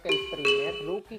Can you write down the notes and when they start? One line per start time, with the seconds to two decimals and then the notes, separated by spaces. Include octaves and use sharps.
0.09 G4 F#7
0.45 G#4 E7 F#7